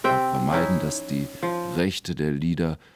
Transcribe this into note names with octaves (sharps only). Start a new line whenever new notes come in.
C3 C4 E5 G5
C#4 D#4 E4
F3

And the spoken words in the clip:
vermeiden, dass die Rechte der Lieder